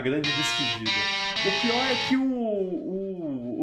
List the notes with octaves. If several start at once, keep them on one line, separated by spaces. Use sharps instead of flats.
F4 A#4
G3
A3 C#4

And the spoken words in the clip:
grande despedida. O pior é que o, o,